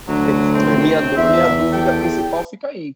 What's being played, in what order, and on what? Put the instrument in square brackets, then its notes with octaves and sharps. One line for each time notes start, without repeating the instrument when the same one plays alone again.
[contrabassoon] D2 [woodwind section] F#3
[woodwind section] D#2 A2 C4
[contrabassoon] E2 [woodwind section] E5
[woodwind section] G4 A4 G5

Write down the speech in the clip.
tem isso também. Né? Minha, né? minha dúvida principal fica aí.